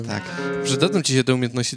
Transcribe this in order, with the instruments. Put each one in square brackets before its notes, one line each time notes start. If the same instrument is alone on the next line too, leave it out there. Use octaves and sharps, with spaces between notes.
[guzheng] F#3
C4
F3
C#3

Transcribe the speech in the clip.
E, tak. Przydadzą ci się te umiejętności.